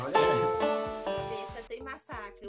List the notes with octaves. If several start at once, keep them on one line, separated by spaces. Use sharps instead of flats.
F3 A4
A3 D4
G3